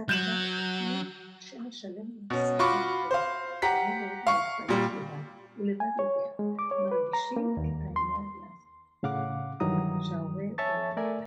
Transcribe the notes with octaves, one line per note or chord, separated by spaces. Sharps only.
F#3 G6 E7 F#7
B2 C#4
F4 F#4 B5 C#6 D6
C5 F5
G4 F#5 A#5 B6
F5 C#6
A#2 G3
G#5
C#5
G#3
D6
C#5
B4
A#5
A#3
D#2
C6
A2 C#3 F5 F#5 D6
G2 D#3 E3 F#3 A#5 D#6
C#5 E5 G#5 A5 C#6 A6
A3 A#4 D5 E5 G#5